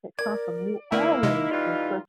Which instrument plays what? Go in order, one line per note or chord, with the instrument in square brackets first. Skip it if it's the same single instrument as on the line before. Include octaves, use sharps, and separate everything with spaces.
[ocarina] A#4 [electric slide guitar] D5 [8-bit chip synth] G#6
[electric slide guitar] D3 B4 [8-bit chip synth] A3 [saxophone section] A#3 E4 [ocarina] D5
[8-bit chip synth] C3 G#3 [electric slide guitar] D#4 [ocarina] D#5
[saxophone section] E3 G3 F4